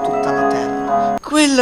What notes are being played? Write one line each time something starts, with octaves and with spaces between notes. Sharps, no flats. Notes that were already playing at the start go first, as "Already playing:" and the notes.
Already playing: C#3 G#3 B3 E4 F#4 G#4
E5
C#5
C#3 G#3 B3 G#4
C#3 G#3 B3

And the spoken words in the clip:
tutta la terra. Quello